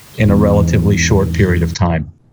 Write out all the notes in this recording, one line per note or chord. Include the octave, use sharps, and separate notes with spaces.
E2 G#2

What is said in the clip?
in a relatively short period of time.